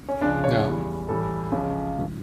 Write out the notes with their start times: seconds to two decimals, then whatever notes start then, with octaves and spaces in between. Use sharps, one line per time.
0.08 C#4
0.21 C#2 C#3 F3 D4
0.44 C#5
0.66 E2 E3 G3
1.09 A2 E3 G3 A4
1.52 C#2 C#3 F3